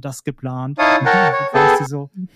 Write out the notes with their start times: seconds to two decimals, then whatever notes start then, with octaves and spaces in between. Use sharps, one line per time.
0.79 D#4 E4 C#5 F5 A5 D#6
1.06 A#4 C#5 F#5 G5 A5 A#5
1.33 C#5
1.54 B3 G#4 A4 G5 A5